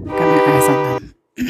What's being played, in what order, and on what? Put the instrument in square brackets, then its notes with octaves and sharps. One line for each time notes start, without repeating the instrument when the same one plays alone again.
[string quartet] D#4 G4 B4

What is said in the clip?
Got my eyes on them.